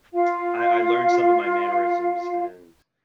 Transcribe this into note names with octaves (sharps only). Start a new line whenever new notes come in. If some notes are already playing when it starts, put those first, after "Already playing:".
F4 F5